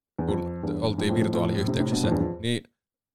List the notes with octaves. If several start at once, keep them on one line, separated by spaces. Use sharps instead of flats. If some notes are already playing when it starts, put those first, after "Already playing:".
E2
F2
E2 G2
F2 A2
F2 A2
F2 A2
F2 A2
A2 C3
A2 C3
G2 B2
F2 A2
E2 G2
F2